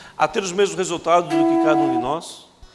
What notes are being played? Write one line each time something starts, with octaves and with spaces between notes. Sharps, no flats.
E4 F#5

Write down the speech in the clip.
a ter os mesmos resultados do que cada um de nós.